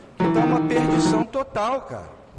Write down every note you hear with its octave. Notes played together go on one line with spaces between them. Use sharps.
F#3
E3
D#3
E3
D#3
D#3
E3
F#3